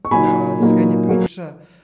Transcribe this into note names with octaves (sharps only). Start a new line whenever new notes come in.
C#6
A#2 F#3 A#3 D#4 G#5 B5
A#2 F#3 A#3 D#4
F#3 A#3